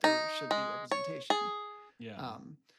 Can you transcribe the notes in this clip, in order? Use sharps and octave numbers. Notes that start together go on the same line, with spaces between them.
D#4
G#3
C#5
G#4